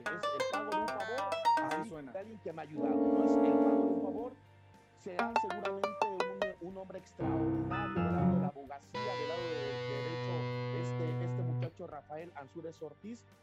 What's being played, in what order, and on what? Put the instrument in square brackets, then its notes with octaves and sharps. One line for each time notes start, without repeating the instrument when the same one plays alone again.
[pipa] G#3
D5
C5
D4
D#4
C3
A3
G3
E5
A#5
D#4
D#3
[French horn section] A3 A#3 C#4 D4
[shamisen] A#3
A5
F4
G3
D5
A5
B4
D#5
[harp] G1 C2
A#5 D#6 E6 F#6 A6 B6
G1 F2 G#4 E6 F6
C#3 F#3
[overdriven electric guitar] B2 B4